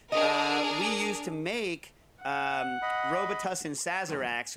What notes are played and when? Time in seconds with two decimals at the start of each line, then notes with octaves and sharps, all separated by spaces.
0.12 D4 G#4 A#4 D#5
2.22 F#5
2.82 D#5 B5